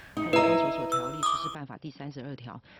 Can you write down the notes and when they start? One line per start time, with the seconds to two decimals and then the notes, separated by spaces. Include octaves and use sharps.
0.17 D#4
0.33 E4 B4 D#5 A#5
0.92 E6
1.23 D6 D#6